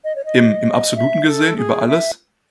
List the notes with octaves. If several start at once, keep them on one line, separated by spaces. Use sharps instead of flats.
D#5
C#5
D#5
E5
A4
G#4
E5